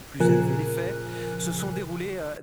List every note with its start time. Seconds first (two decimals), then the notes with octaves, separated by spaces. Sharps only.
0.20 A#2 C#3 F3 A#4 G#5 F#6